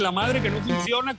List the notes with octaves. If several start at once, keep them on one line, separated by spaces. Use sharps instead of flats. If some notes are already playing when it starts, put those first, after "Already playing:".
G1
F3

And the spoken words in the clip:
la madre, que no funciona,